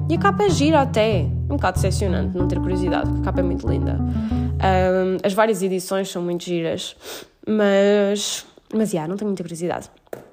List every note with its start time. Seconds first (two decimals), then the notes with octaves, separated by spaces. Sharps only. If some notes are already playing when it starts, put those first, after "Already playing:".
Already playing: F#2 D3
0.16 F#3
0.48 F#2 D3 E3
1.13 E2 B2
1.76 E2 B2 D3
2.08 F#3
2.39 C#2 B2 D4
2.56 D4
2.72 D4
2.87 D4
3.03 C#2 B2 D4
3.35 C#4
3.67 E2 C#3 C#4
3.82 C#4
3.99 B3
4.15 A3
4.31 E2 C#3 B3